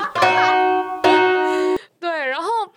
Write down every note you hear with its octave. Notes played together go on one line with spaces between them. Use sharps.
F4
D#4 F#4
D#4 F#4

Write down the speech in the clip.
对，然后